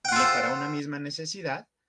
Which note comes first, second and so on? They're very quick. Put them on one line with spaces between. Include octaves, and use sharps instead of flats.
G5 F#5 F4 A4 C5